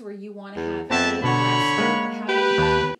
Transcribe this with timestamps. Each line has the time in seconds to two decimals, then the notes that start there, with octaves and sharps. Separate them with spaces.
0.56 E2
0.90 F2 B3 C4 E5 F#5 A5
1.23 B2 D3 F#4 C#5 B5
1.78 G#3 A#3 F#5
2.29 G4 B4
2.58 D#2 A5